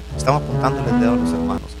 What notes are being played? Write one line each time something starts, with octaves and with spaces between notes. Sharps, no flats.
D2
C#3
B3
E2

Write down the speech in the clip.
Estamos apuntándole el dedo a los hermanos.